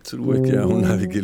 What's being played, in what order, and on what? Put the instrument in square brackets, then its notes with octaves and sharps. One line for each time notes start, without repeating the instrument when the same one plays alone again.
[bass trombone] C3
F#3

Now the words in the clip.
trú ekki að hún hafi ekki